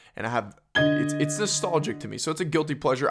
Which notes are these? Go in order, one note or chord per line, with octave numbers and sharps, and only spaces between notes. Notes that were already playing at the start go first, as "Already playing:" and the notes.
D3 D#5 G#6 G7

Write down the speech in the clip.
and I have. It's it's nostalgic to me, so it's a guilty pleasure.